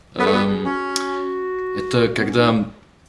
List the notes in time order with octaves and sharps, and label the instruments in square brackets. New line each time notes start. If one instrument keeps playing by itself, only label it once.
[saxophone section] B3 [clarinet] A4
[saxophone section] A3 [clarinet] G#4
[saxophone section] B3 [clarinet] F#4
[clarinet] G#4
[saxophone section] C#4 [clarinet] F#4
[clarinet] B3
C#4
D#4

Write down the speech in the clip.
Эм, это когда